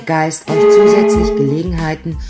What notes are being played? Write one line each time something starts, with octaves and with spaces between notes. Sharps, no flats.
A3 G#4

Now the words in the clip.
Geist euch zusätzlich Gelegenheiten